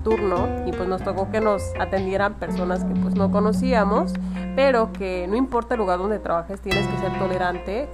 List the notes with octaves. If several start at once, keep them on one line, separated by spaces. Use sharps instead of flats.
F4
B3
A#3
G#2
C5
F#3 A3
C#2 G2 C3 F3 F#4 E5 B5